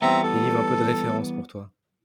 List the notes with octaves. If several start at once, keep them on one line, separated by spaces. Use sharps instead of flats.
E3 G3 B3 C4 E5 A#5
A4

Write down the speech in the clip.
Des livres un peu de référence pour toi?